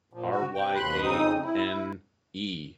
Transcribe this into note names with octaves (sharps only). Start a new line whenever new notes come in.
A#2 F3
F#4
C3 G5
D#2 B2 B5 C6 F#6
F2 C#3 C4 D#4 D#6
E4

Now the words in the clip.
R Y A N E